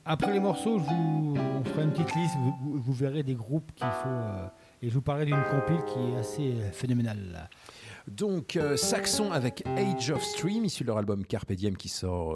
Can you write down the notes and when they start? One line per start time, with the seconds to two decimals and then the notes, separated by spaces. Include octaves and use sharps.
0.22 C#4 D#4 B4 D5 F#5 G5
0.88 G#3 C#4 F4 F5 F#5 G#5
1.35 B2 G3 G#3 E4 G4
1.65 D3 F3 G3 G#3 C#4 D4
1.98 G#2 C4 F#4 G4
2.11 F3 G5 A5
3.81 B3 D4 E4 F#4
5.32 G#2 G4 C5 D#5
8.60 A4
8.82 G3
9.13 C#4
9.65 C3
10.15 G#4